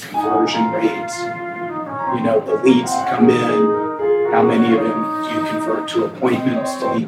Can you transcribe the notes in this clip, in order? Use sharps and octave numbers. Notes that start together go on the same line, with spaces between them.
D#4 G#5
F#5
G#5
G#5
F4 A#5
D#4
D#4
C#4
A#5
C4 C6
C#4
A#3
C4 F#5
F5
C#4 F#5
G#4
D#4 A#4
G#4
A#4
D#4
F4 G#4
F#4 A#4
G#4
A#4
F#4 C#5
F4
D#4 C#5
C4 D#5
D#5
C#5
C5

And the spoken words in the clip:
conversion rates, you know, the leads that come in, how many of them do you convert to appointments to meet